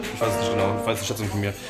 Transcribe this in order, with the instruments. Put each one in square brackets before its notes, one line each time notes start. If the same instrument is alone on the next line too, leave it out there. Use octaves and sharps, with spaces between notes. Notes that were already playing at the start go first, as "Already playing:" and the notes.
[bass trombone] A#3 [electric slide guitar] E4 A#4 [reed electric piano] D5